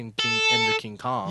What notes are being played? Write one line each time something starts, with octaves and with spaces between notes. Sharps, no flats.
A4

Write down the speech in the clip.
in King into King Kong.